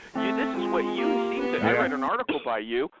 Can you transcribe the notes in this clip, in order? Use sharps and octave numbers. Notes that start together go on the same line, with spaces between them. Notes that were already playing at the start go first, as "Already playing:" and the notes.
A3 C4
G#3 F4
A#3 G4
B3 B4
C4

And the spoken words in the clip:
You, this is what you seem to. I read an article by you.